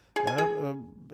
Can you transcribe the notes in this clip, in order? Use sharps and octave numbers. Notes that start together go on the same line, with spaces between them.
G#4
G#5
G#4